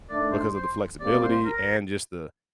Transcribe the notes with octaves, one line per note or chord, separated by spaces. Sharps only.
D#3 A3 D4 D5
C5
C5
C3 G3 A#3 D5
C5
A#4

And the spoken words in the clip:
because of the flexibility and just the,